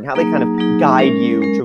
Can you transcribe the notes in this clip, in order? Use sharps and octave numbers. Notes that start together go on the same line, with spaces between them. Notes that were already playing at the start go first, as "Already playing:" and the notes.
F#3 A#3 D#4 G#4
F#3 A#3 D#4 G#4
G#3 C#4 A#4
G#3 C#4 A#4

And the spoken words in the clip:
and how they kind of guide you to